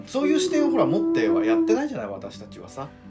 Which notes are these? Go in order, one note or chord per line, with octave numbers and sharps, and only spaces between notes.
F#4
E4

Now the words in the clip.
うん、そういう視点をほら持ってはやってないじゃない私たちはさ、